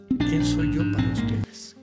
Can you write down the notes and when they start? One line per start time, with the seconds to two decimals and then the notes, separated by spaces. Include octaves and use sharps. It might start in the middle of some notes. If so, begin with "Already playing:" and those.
0.11 C4
0.19 A#1 D4
0.40 A#1
0.58 G#2
0.79 G#2
0.98 A#1 C4
1.17 G#2 A#3